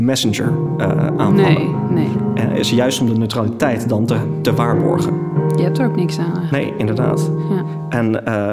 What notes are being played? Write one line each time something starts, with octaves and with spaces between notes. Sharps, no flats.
D3 F3
F3
C3 D#3
D#3 G3
D#3 G3
D#3
D3 F3
C3 D#3
C3 D#3
G#2 C3
A#2
G#2
A#2
G#2 C3
A#2
G#2
D#3 G3
D#3 G3
D3 F3
D#3 G3
G#3
G3
F3
D#3 G3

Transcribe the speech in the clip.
messenger uh, aanvallen. Nee, nee. Uh, is juist om de neutraliteit dan te, te waarborgen. Je hebt er ook niks aan. Eigenlijk. Nee, inderdaad. Ja. En